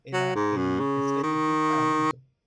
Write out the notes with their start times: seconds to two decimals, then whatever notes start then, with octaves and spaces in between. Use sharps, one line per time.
0.13 F#3
0.35 G#2
0.57 F#2
0.80 C#3
1.23 D#3